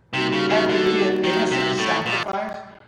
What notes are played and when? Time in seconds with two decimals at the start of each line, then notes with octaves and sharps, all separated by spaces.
0.13 C3 G3 A#3 D#4 F#4
0.32 C#3
0.50 C#3
0.69 D3
1.24 D#3
1.51 C3
1.78 A2
2.06 A#2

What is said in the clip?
had to be an innocent sacrifice